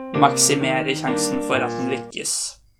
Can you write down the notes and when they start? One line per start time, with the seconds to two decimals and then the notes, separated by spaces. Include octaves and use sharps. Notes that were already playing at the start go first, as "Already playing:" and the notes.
Already playing: C4
0.14 C3 A#3 D4
0.61 D#3
1.07 G3 A#3 D4
1.54 A#2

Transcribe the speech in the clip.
maksimerer sjansen for at den lykkes.